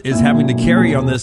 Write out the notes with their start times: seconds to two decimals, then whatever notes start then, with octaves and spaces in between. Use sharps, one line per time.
0.11 A#2 E4
0.28 B1
0.44 A#2
0.60 A#2
0.76 E1 G#4